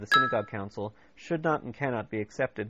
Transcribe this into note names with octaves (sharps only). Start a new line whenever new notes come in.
E6 G#6